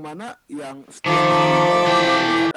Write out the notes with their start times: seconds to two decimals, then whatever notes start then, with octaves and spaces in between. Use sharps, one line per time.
1.06 D#3 F3 A4 E5 D6
1.86 E3 G5